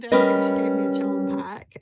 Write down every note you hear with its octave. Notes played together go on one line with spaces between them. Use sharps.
G3 C#4 A#4 B4 D#5